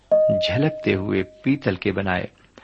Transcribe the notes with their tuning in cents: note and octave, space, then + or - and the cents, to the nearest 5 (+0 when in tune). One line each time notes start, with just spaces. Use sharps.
D#5 -5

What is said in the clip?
جھلکتے ہوئے پیتل کے بنائے۔